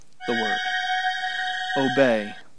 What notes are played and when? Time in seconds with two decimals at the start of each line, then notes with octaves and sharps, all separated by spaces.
0.19 F#5 G6 G#6 A#6